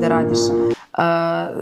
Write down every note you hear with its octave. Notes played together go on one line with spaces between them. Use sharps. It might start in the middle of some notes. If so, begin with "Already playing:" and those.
Already playing: A#2 A#3
A#3
A#2
A#2